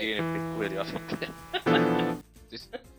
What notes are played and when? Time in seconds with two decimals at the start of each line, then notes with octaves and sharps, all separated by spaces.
0.19 E3
1.66 B2 E3 F3 B3 D4 A4